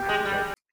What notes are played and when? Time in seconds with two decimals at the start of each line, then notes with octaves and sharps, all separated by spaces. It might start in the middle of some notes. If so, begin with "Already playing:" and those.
Already playing: G4
0.09 G#3
0.25 G3